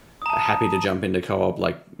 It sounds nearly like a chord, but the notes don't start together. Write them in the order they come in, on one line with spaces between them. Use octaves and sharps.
D#6 A#5 A5